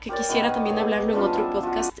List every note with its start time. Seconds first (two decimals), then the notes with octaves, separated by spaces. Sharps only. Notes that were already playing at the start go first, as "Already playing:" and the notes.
0.09 G4 A#4 C#5 D5
0.29 B2 D#3 B3
0.66 G#4 C#5 D6
1.13 F3 G3 C#4 D4
1.34 E5 F5 G#5
1.63 F3 F#4